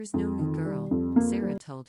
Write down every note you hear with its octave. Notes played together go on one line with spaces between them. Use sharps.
F2
D#3
G3
F2
A#3
G3